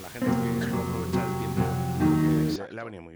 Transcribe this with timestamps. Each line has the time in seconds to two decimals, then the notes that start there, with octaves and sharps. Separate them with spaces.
0.22 C4
0.26 F2 C3 F#3 A#3
0.70 F2 C3 F#3
1.13 F2 C3 F#3
1.57 F2 C3 F#3
2.00 D#2 D#3 F#3 D#4